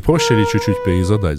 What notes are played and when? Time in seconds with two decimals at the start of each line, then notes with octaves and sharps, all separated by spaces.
0.16 A#4
0.64 B4